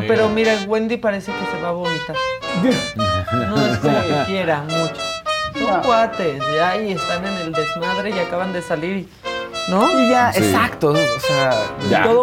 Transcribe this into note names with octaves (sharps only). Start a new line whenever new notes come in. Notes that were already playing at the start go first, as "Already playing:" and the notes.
D3 G3 B3 D4 F4
G4
D3 G3 B3 D4 A#4
B4
C5
C3 E3 G3 A#3 C#4 C#5
D5
D#5
E5
F3 G#3 C#4 F5
E5
D3 F#3 A#3 C#4 E5
E5
D#5
C#5
C#3 F3 A3 D4 C#5
E5
D#5
A2 F3 A3 E5
E5
E5
B4
C3 F3 A#3 D4 A#4
B4
F3 A#3 C#4 C5
E5
E5
C#3 E3 G3 C4 F5
D5
C5
C#3 F3 G#3 C4 B4
B4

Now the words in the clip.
Mira. pero mira, Wendy parece que se va a vomitar. No es como que quiera mucho. Son No. cuates, ya, y están en el desmadre y acaban de salir, ¿no? Y ya, Sí. exacto. O sea, Ya. Todo